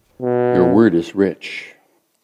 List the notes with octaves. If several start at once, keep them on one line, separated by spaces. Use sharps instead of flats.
B2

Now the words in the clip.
Your word is rich,